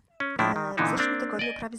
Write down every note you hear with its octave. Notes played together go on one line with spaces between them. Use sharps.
C#4
A2 F3 D4 E4
D#3
A#2 D3 E3 B3 D#4 E4
A#3 C4 D4
D5 D#5 G#5